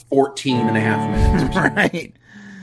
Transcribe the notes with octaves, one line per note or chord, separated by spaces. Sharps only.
A2 D3 F#3 A5